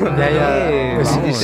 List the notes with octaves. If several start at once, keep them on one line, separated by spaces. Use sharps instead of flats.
C#2 F4 G4 F#5 E6 D#7
G#3 A#3
E5
B4 C#5 A5 B5 D#6
F#3 G3 A#3 F4
D3 B3 C#4 D#4